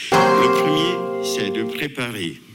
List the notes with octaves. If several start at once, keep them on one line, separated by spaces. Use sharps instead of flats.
C3 F#3 A#3 G4 C5 G5 C7